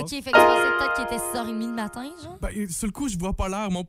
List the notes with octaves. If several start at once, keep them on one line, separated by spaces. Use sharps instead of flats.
F4 G#4 A#4 D#5 A#5 F6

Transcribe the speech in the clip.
OK, fait que tu pensais peut-être qu'il était 6h30 le matin, genre? Ben, sur le coup, je vois pas l'heure.